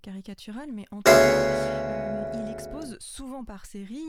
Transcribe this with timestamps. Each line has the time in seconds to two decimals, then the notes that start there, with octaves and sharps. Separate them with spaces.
1.06 D2 C#3 B3 C#4 E5 C6